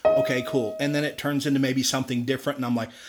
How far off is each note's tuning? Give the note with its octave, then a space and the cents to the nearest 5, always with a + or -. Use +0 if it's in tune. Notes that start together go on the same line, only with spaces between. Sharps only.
D#5 +30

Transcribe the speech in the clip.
Okay, cool. And then it turns into maybe something different, and I'm like,